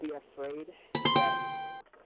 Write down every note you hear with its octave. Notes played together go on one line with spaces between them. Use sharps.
B5
C6
G5